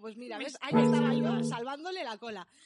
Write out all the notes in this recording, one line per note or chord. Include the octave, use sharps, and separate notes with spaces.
D#3 A#3 G#4 A4 B4